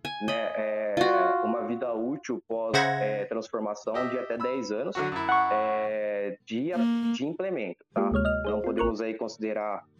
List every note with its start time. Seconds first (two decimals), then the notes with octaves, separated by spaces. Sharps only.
0.05 G#5
0.28 D#5 B5
0.97 F4 F#4
2.74 C#3 C5 E5 F#5 G#6 A#6
3.94 G4 D#5 E5
4.40 B5 E6
4.95 D3 F#3 F#4
5.12 F#2 E4
5.29 F#5 C#6
6.75 A#3
7.96 G#3 A#3 F4 G4
8.11 D2 C3 G#3 C#5 F6
8.25 D#5 F6
8.45 G#4 C5 D#5
8.64 C4 F4
8.78 A1 A#4 C#6 F#6